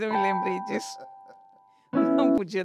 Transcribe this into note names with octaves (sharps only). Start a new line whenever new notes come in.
G5 A5 B5
B3 C#4 E4